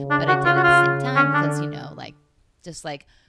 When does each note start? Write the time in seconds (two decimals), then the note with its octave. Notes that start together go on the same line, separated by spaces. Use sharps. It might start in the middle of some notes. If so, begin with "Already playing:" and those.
Already playing: C#3
0.10 D4
0.28 F#4
0.45 F4
0.56 F#4
0.63 F4
1.16 D3 C#4
1.34 D4